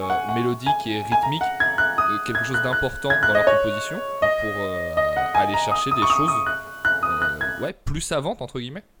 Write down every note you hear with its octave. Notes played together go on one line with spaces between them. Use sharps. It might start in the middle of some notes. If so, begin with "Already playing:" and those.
Already playing: G#5 C#6
F#5
F#5
G#5
G#5
A#5
F#5
G#6
F#6
D#6
G#6
F#6
F#6
G#6
F#6
D#5
C#5
D#5
D#5
F#5
G#5
A#5
D#6
D#6
C#6
D#6
D#6
F#6
F#6
D#6
F#6
G#6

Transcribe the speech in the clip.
mélodique et rythmique quelque chose d'important dans leur composition pour aller chercher des choses euh, ouais plus savantes entre guillemets